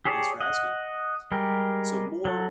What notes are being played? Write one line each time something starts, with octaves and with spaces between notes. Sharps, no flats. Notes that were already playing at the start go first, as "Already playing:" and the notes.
G4 G#4 C#5 D5 A5
D#5 F#5
G3 G#3 G4 A#4
F#3 A4